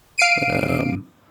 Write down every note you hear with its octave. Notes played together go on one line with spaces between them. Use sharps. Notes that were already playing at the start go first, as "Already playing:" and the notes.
F5 C7 D7 D#7